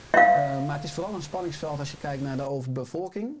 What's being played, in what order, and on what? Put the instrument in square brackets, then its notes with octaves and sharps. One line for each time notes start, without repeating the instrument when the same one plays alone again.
[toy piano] E5 F5